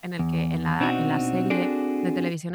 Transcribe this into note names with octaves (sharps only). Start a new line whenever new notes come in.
E2
B2 C4 D4 D#4 F#4
C4 D4 F#4 G#4 A4 D5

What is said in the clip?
en el que en la, en la serie de televisión